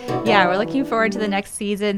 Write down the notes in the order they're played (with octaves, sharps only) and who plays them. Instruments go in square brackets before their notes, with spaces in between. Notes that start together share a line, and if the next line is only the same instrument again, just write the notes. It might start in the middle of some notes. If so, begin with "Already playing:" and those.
Already playing: [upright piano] B3
[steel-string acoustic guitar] B2 D3 [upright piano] E4
[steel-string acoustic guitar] D3 F#3 [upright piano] E3
[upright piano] E4
E3
D4
G3
D4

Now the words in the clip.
Yeah, we're looking forward to the next season.